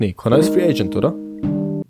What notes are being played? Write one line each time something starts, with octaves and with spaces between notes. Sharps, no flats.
G#3 D#4 A#4
D#3 G3 D4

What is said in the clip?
Nee, Conner ist Free Agent, oder?